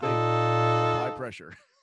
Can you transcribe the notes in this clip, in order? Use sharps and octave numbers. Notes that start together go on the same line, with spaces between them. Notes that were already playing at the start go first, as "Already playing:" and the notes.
A#2 D#4 F4 A4